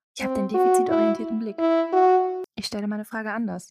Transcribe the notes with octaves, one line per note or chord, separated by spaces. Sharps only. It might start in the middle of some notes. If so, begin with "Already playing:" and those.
C4
F#4
E4
E4
F#4